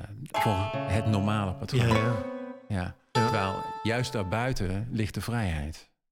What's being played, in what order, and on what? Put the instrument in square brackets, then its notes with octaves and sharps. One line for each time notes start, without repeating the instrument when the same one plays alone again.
[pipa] A3 G#4 A4
[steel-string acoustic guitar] C#3
[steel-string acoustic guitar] B3 C4 [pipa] C#5 B5
[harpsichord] A4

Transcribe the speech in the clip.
volgens het normale patroon. Ja, ja. Ja. Ja. Terwijl juist daarbuiten ligt de vrijheid.